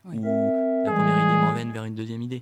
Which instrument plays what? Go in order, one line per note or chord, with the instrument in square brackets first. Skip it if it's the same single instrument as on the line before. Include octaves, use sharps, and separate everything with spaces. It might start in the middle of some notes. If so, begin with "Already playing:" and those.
[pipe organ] C4 A#4 E5
[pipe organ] E3 G3 G#3 [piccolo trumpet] G#4